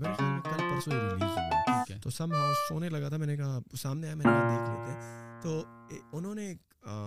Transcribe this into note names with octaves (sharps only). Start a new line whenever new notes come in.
G#2
C#3
D#3
F3
A#3
E4
F#5
A5
B3
D5
A#2 F6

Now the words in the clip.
میرے خیال میں کل پرسوں ہی ریلیز ہوا ہے۔ تو سم ہاؤس سونے لگا تھا میں نے کہا سامنے آیا میں نے کہا دیکھ لیتے ہیں۔ تو انہوں نے